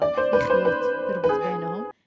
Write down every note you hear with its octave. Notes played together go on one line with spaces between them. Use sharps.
D5
C5
B4
C5
B4
B4
G#4